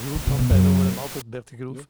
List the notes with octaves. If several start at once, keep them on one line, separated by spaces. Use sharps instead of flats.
D3
C#3
B2
F#2